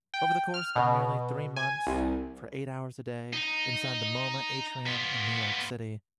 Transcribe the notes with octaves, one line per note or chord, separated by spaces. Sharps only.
G5
F6
B2
G#5
C2
D#4
B3 F4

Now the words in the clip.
Over the course of nearly three months, for eight hours a day, inside the MoMA atrium in New York City,